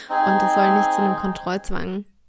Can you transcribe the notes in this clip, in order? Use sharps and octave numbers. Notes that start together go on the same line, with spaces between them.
C4 D#4 G#4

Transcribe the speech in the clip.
und es soll nicht zu einem Kontrollzwang